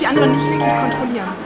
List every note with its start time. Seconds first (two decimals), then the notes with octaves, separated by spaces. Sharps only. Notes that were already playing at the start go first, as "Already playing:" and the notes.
0.15 D3 E4 G#4 A#4 D#5
0.61 D5 F5 G#5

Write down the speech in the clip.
die anderen nicht wirklich kontrollieren.